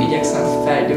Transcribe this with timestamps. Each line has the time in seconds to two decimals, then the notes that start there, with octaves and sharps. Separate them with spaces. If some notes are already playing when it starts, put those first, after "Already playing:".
Already playing: A3 D4 A4
0.20 B2 B3 E4
0.68 B2 B3 E4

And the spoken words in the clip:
igyekszem.